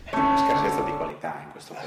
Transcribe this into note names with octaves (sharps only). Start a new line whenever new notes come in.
A3 C#4 C#5
D3